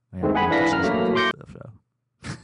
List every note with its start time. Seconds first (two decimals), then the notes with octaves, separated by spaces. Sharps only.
0.22 G2 D#3 G#3 A3 C4
0.35 G#4 F#5 G#5 B5
0.50 E3 D4 F5 A#6 B6
0.71 F#2 A#4 F6
0.83 F#3 A3 A#3
1.15 C6 D6 G6 A#6 C#7